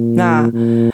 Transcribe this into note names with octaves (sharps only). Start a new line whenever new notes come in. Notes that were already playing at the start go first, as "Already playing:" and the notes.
Already playing: A#2
A#2